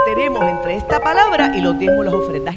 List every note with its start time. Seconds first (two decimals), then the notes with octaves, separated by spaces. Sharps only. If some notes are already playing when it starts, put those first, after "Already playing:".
Already playing: C#5 C6
0.16 F4
0.36 A#5
0.41 C5 G#5
0.65 C5
0.90 A#4 F5
1.02 G#5
1.15 A#4 A#5
1.27 G#5
1.39 C#4 F5
1.63 C#4
1.87 C#5
2.13 G4